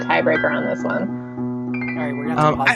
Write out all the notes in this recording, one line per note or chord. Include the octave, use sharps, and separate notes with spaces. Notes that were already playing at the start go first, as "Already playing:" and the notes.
Already playing: B2 F6 G#6
B2
G6 B6
B2
B2
B2
B2
B2
D7
C7
B6 D7
B2
B2
B2